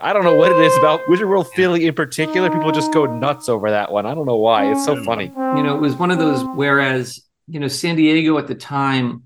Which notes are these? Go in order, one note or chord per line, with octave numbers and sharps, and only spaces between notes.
C5
D#4
C#4
C4
C4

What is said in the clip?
I don't know what it is about Wizard World Philly in particular. People just go nuts over that one. I don't know why. It's so funny. you know, it was one of those whereas you know San Diego at the time